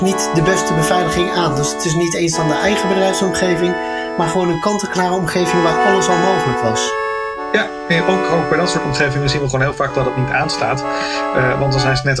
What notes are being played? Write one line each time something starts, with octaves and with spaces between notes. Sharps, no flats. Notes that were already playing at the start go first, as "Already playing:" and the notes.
Already playing: A3 D4 F#4
G#5 B5
A5 C#6
B5
A5 C#6
B3 E4 A4 G#5 B5
F#5 A5
G#5 B5
B3 F#4 A4
G#5 B5
F#5 A5
G#5 B5
A4 C#5
D4 F#4 A4
B4
B4
B4
A4
D4 G#4 B4
C#5
B4 D5
C#5 E5
C#5 E5
D5 F#5